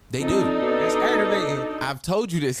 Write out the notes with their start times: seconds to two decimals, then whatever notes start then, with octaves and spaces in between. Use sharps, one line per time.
0.20 F2 D4 D#4 A4
0.62 B2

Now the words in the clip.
they do. That's aggravating. I've told you this.